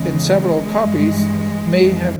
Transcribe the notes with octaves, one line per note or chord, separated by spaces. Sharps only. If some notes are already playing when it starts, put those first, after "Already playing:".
Already playing: E2 C#3 E3 G#3
G2 E3
F2 E3